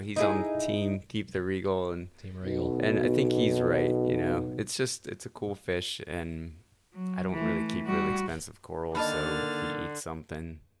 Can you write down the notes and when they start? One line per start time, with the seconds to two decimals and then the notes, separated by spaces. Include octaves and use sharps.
0.16 D#4 E4 G#4
2.43 B1 B2
6.94 F#3
7.34 E3 A3
7.86 G3 F#4
8.95 D3 D#3 A#3 D#5 A5 B5 F6 A6